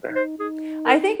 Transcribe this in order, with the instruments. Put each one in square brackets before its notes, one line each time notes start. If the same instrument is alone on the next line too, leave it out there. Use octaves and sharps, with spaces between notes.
[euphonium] D#4
[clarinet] C5
[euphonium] D#4 [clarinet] G#4
[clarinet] A#4